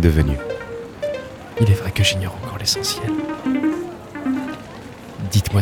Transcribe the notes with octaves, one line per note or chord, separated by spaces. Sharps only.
C4
D4
A#4
C5
A#4
D5
C5
A#4
D5
C5
G4
G#4
F4
D#4
D4
D#4
C4
D4
D#4
F4
D4
C4
D4
D#4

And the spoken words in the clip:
devenue. Il est vrai que j'ignore encore l'essentiel. Dites-moi